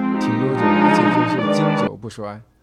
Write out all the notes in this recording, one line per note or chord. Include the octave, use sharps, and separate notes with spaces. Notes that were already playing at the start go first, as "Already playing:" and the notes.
Already playing: F3 G#3 C4
D#4 G4
F3 G#3 D4 D#4
D#3 G#3 D4 B4 D5